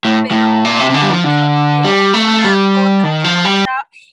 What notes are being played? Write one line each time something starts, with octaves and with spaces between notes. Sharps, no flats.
A2
A2
A#2
C3
C3
D3
G3
F3
D3
G3
A3
G3
D#3
F3
G3